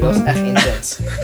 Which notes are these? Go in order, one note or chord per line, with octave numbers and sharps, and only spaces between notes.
D#3
G#3
A#3
C3
G3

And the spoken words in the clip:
Dat was echt intens.